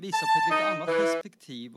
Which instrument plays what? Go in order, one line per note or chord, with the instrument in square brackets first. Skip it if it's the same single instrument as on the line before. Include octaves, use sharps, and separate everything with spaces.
[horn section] A5
D#4
E3